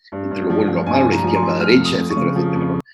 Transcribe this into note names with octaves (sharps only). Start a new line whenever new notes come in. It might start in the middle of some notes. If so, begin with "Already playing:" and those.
G2
G2
F3
F3
G2 G#5
G2
A#5
F3 A#5
C6
F3
F3 F6
F2
D#6
F2
C#6
C#3
F3
F2